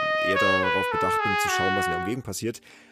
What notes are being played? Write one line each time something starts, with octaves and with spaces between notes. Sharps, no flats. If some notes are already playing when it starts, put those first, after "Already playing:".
Already playing: D#5
C#5
B4
A4
G#4
F#4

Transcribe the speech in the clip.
äh, eher darauf bedacht bin zu schauen, was in der Umgebung passiert,